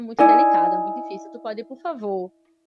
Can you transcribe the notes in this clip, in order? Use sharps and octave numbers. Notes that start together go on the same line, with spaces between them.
D#4 E4 D5 G#5